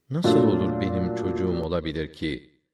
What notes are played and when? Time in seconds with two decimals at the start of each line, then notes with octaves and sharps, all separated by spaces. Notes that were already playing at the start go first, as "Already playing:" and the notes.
0.24 A#2 F#3 A3 D4 F4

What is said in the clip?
Nasıl olur benim çocuğum olabilir ki?